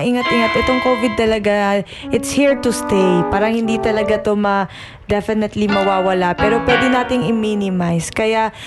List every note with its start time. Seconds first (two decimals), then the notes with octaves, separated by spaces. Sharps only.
0.20 E4 C6
2.03 C#4
2.48 B3 D4
2.99 G#4
3.64 C3 A3 G4
3.98 D5
5.69 D4 F5
6.38 E3 C#4
6.69 A#3 F#4 A#4 B4 C#5 G5